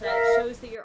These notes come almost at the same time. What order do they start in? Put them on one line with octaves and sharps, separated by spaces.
E5 A#4 F5